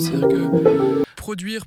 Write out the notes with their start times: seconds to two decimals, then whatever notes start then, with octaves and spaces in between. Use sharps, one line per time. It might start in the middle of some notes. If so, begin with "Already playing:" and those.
Already playing: E3
0.13 C#3
0.22 G4 A#4
0.32 C#3
0.52 E3 A#4
0.65 A4
0.73 C#3
0.80 G4